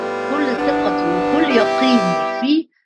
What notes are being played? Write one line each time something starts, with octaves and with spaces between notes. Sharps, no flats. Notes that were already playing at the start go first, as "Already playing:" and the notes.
Already playing: A2 G3 B3 F4
C3 E3 B3 D4
G3 B3 E4 G4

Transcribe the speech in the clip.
كل ثقتي وكل يقيني فيه